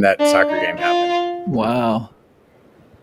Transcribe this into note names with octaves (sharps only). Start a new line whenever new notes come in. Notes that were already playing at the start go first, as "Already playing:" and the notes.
D4
D#4
F4